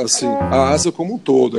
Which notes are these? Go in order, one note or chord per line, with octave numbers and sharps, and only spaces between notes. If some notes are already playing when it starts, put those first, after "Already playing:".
C#4
F2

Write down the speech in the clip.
Assim, a Ásia como um todo.